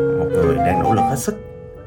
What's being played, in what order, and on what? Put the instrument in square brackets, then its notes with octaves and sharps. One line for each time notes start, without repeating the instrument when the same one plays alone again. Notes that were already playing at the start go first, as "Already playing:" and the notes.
Already playing: [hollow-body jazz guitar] C#3 [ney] A#4
[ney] A#4
[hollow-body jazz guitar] C3 [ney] G#4
[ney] F5
G#5
G5
[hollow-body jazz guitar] A#2 [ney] G5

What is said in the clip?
một người đang nỗ lực hết sức